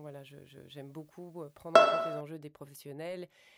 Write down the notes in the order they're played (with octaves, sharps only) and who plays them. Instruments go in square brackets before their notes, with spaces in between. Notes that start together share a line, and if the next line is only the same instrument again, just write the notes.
[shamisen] E5